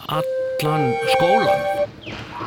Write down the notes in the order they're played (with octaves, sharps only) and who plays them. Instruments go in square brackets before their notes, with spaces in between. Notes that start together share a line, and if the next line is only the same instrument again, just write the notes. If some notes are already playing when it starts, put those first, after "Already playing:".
[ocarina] C5
[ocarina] A#4 [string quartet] G5 C#6
[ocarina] C5
D5